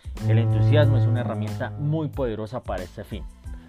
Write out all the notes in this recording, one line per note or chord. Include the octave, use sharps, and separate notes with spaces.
A2
G#2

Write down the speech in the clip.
El entusiasmo es una herramienta muy poderosa para este fin.